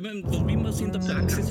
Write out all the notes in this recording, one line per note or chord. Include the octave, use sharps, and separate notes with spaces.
F#1 D2 G#2 C3
F#3
F1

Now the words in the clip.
Wie man es in der Praxis...